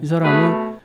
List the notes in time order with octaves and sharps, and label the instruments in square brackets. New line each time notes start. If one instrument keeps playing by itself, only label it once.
[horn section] B2 A3 G#4 B4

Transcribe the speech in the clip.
이 사람은